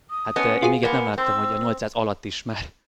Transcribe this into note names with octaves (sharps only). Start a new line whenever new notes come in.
D#6
B3 C#4 D#5
F4 F#4 G#4
A#3 B3 G#5
C4 E6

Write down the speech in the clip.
Hát én még nem láttam, hogy a 800 alatt is már